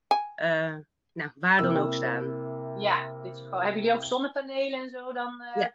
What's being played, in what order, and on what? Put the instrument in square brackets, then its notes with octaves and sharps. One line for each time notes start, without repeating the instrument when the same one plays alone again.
[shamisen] G#5
[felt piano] C3 A#3 E4 E6